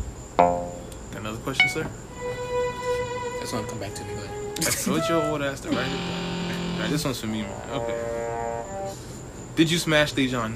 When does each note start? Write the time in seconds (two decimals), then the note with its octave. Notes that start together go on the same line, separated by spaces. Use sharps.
0.39 F2
1.60 F#5
2.14 B4
3.88 G#4
4.97 E5
5.73 F3 G4
7.25 A#1
7.68 A#2
8.63 G3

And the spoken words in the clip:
Got another question, sir? That's gonna come back to me. Go ahead. I told your old ass to write it down. All right, this one's for me, man. Okay. Did you smash Dejan?